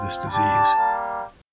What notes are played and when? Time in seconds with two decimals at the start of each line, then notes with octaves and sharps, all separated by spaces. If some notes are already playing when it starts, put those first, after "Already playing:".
Already playing: C4 F4
0.27 G3 D4 G4 A5
0.75 G3 A#3